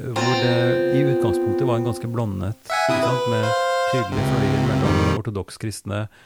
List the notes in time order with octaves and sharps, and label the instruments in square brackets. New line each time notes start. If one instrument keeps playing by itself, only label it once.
[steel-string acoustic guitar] B3 F4 A#5 [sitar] C4
[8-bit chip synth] E5 F#5 G#5
C3 E4 D#6
B4
C5 F5
C#2 C3
F2 D#3 G3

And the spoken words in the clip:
hvor, det i utgangspunktet var en ganske blandet, ikke sant, med tydelige fløyer mellom ortodoks kristne,